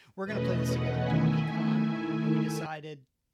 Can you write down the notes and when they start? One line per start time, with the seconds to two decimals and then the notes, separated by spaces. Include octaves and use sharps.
0.25 E2 B2 A3 C#4 B4 D#5
0.64 D#5 F#5
1.02 D#3 A3 E4 E5 G#5